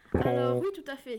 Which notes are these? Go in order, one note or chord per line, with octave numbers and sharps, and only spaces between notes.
E2
A#2
B2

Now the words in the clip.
Alors oui, tout à fait.